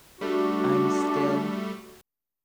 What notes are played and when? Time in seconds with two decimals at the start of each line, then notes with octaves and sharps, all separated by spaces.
0.21 G3 A3 D4 F#4